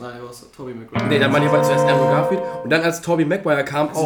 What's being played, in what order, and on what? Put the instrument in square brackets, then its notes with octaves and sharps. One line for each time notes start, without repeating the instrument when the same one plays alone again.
[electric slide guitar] A#2 G3 G#3
[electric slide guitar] D3 [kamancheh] A#3 C5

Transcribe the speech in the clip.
Nein, was? Tobey Maguire. Nee, dann waren die aber zuerst Andrew Garfield und dann als Tobey Maguire kam, auch